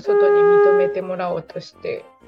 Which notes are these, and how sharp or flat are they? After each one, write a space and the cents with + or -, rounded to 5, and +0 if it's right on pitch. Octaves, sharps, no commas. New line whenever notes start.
G#4 -25